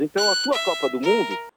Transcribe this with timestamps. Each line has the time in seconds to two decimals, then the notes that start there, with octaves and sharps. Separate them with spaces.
0.18 F#6
0.53 E5
1.03 A#4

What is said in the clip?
Então a tua Copa do Mundo,